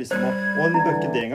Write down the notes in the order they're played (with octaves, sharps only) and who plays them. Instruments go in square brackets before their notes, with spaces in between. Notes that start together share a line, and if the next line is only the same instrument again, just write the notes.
[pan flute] G3 [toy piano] C5 [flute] G#6
[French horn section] D3 E3 [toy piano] E4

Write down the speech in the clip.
liksom å Og en bøkke den